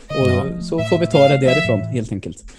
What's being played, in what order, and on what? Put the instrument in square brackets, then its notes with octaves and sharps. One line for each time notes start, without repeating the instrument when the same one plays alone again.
[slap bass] D3 [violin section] D#5
[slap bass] G3
F3
A3
[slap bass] A2 [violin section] E5
[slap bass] A2
[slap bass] A3 [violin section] F5
[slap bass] A3
[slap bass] F3 [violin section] E5
[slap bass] A2
E3